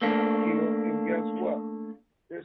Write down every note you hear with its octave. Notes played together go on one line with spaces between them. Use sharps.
A3 A#3 D4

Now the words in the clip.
people killed, and guess what? They